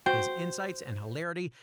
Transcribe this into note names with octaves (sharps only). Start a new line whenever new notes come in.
F#4 C5 G5